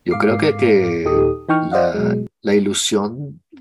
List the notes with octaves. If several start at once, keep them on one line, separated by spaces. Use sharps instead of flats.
G#2 F5 D6 C7
D#2 A#2 D#4 G4 A4 D#6
E3 D#4 G5 C#6 F6
C5 D5 D#5 F5 F#5
B2 F#3 G#3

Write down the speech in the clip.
Yo creo que, que la, la ilusión